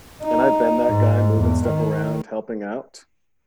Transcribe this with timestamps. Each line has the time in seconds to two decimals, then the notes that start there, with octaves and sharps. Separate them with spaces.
0.23 D#4
0.89 G#2
1.37 E2
1.67 D#3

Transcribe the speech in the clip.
and I've been that guy moving stuff around, helping out,